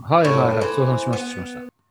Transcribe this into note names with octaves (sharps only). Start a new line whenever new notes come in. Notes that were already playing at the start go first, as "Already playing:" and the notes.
A2
E3 C5
B3